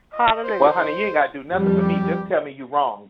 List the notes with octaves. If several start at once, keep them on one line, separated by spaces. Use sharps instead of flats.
D#5
C5
F2 G3
G4